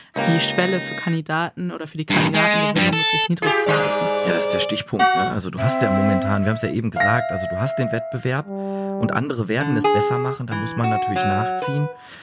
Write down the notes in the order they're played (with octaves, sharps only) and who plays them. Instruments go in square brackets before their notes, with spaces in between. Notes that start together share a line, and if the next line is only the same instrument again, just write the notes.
[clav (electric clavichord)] C#2 A#3 G4 [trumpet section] D#4
[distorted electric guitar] G2 A#2
G#3
G2 G3
A4
[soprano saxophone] F4 [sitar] G4 G#4
[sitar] G#2 G3 [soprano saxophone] D5
[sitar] F#4 [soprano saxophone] F#5
[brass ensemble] C4 [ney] E5
[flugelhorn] E5 [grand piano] F5 A#6
[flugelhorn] G3
[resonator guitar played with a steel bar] D3
G#4
E3
F#4
F#3
B4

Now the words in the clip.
die Schwelle für Kandidaten oder für die Kandidatengewinnung möglichst niedrig zu halten. Ja, das ist der Stichpunkt. Ne? Also du hast ja momentan, wir haben es ja eben gesagt, also du hast den Wettbewerb und andere werden es besser machen, da muss man natürlich nachziehen.